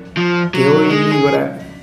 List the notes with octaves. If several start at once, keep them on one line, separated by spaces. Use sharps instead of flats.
F3
F#3
G#3
G#4